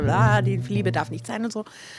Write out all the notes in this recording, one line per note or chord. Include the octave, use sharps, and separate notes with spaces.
A#2
B2
A#2